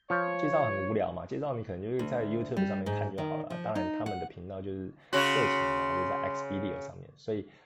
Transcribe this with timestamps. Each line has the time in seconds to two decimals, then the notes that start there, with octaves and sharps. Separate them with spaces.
0.10 F3 C#5
1.99 D2
2.57 G3
2.86 G#2
3.18 D#3
3.50 F3
3.75 D#4
4.06 F#5
5.13 C#3 F#4 C6